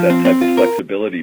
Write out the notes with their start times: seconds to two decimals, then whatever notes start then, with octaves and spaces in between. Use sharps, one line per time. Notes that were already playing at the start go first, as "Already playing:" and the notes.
Already playing: F3
0.10 C4
0.25 C4
0.41 F4
0.57 A#4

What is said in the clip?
that type of flexibility